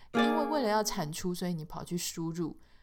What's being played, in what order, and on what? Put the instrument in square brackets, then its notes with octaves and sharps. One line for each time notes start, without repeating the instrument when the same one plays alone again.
[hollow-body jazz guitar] A#3 G#4 D5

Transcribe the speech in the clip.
因为为了要产出，所以你跑去输入。